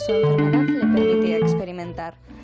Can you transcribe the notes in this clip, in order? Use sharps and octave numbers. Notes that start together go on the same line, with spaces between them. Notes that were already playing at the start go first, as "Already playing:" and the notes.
Already playing: D5
A4
D3
D4
D4
D4
A3
A4
A3
A4
E3